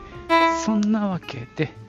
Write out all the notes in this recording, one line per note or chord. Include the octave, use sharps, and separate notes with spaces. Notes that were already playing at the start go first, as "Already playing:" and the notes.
E4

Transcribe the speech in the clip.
そんなわけで